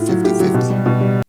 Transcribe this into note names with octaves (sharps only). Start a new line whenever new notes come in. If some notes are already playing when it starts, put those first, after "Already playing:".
Already playing: A2 F4
F#3
A2 G4
F#3
B2
G3
B2
G3